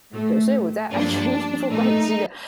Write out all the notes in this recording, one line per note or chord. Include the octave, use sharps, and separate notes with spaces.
A2 A3
G2 F3 A#3 D4
A#2 A3 D#4